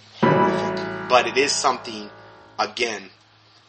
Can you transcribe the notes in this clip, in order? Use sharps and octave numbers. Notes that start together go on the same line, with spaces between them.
A1 F#3 G3 E4 G#5 B5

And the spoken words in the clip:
horrific, but it is something, again,